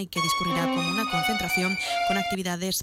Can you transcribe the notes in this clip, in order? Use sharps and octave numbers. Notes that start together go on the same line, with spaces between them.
C#6
C4
D#6
F#5
D7
F5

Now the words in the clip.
y que discurrirá como una concentración con actividades